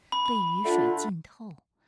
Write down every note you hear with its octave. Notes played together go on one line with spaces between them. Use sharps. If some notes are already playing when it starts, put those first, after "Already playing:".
B5
B5
D3 A3 D4 F4